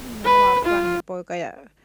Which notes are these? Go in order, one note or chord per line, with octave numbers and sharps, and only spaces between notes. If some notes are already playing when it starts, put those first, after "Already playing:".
B4
F4